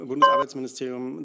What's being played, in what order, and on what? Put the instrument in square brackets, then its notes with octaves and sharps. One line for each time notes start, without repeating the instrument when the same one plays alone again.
[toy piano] C#5 C6